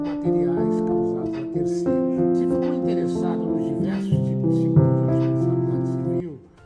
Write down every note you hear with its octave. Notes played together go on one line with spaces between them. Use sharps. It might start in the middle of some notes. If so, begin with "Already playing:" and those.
Already playing: D4
F3
A3
F4
E4
F3
C4
F3
C4
F3
A3
E4
G3
C3
E3
C3
E4
F3
C4
F3